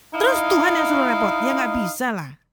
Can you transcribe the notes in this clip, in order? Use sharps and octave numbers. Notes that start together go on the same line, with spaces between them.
D#4 E4 D#5 F5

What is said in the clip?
terus Tuhan yang suruh repot. Ya nggak bisa lah.